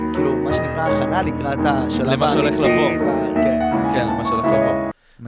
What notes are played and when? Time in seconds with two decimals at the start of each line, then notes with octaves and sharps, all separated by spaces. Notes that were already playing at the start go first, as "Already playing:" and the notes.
Already playing: D#2 D#3 F#3 B5
0.15 D#3 F#3
0.50 E1 D#5
0.85 E2 D#3 G#3 C#5
1.22 E1
1.57 E2 D#3 G#3
1.93 D#2
2.28 D#3 F#3 A3
2.64 D#2 D#5
3.00 D#3 F#3 A3
3.35 D#2 E5
3.60 F#5
3.71 C#3 E3 G#3
3.84 G#5
4.07 D#2 A5
4.25 C#6
4.43 C#3 E3 G#3 E5
4.52 C#5
4.61 D#5